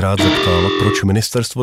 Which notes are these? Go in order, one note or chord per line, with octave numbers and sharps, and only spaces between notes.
D#4 E4 A#4 D#5 E5
F4 G4